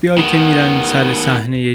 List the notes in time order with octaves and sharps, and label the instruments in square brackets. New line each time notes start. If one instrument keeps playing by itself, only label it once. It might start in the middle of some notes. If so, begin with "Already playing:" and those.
[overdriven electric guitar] D#3 B3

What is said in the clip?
بی آی که میرن سر صحنه